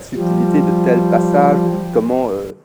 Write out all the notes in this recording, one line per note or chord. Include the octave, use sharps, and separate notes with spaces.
F3 G3